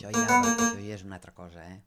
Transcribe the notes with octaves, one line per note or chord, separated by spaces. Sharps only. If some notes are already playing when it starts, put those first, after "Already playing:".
A#3
B3
A#3
A#3